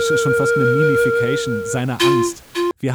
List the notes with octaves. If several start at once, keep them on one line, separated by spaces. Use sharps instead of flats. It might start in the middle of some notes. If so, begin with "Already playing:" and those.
Already playing: A#4
F4
F4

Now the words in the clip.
schon fast eine Mimification seiner Angst. Wir